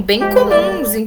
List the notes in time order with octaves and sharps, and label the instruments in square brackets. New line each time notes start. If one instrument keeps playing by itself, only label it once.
[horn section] F3 G#3 [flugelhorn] G4
[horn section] G3 A#3 [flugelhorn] D5